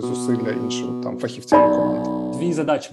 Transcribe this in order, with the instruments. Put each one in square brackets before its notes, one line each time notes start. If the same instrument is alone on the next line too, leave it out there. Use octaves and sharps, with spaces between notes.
[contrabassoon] B2
[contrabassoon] B1 [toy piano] D#4 D5 B5